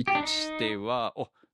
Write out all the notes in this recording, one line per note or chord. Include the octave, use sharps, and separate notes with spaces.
G4
D4
D#4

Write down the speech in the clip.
しては、お、